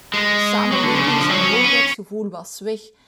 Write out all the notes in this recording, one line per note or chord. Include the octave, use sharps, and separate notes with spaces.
G#3
F#3
D3
C#3
D3
F3
F#3
C#4
B3
C#4